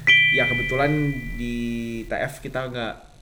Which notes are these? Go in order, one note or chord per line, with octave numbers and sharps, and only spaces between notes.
B6 D7 G7